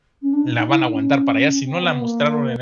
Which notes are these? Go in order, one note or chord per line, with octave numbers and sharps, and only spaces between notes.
C#4
D4
D#4
D#4
E4
D#4
C#4
C4
B3
A#3